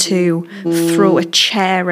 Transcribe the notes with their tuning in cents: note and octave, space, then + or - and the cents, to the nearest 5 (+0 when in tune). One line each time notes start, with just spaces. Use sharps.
E3 +45
E3 +25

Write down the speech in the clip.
to throw a chair